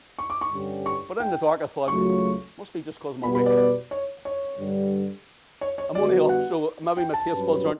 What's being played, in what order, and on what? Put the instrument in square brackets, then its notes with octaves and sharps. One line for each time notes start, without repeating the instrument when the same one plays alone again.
[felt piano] C#6
D6
C#6
[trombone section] G2 D3 G3 C#4 G4
[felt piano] C#6
G5
[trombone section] C#2 C#3 F#3 A3 [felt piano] C#6
[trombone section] B2 G3 B3 [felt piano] B5
[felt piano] B5
D5
D5
C#5
C#5
[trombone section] G2 D3 G3
[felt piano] C#5
C#5
[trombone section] D3 G3 B3 F#4 [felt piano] D5
[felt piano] F#5
G5
A5
[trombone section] G2 F#3 C#4 G4 B4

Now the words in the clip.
But in the dark I thought, must be just because I'm awake. I'm only up, so maybe my taste buds aren't